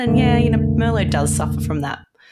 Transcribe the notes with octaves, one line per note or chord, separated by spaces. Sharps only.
C2 F2 B2 D3 A3 A#3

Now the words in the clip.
And yeah, you know, Merlot does suffer from that